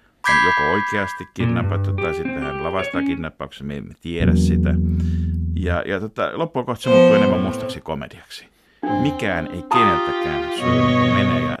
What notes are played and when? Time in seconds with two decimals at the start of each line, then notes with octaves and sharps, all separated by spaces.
0.24 B5 D6 G6 G#6 B6 C7
1.40 A#2
1.60 G2
1.98 G4
2.25 C4
2.42 G4
2.79 C#5
2.94 C#4
4.20 E2 C#3 F#3 A#3
6.85 F3 B3 C5
7.26 A2 C4
8.83 C4 D4
9.71 F4 G4 A5 A#5 D#6
10.59 G2 B2 C#5 D#5